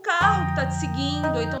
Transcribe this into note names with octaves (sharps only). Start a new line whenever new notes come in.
F2 D3 F3 G5 A#5 D#6
D#4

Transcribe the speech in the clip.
carro que está te seguindo, ou então